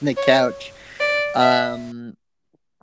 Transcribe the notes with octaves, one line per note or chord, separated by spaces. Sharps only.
C#5
D5
E5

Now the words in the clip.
the couch. Um,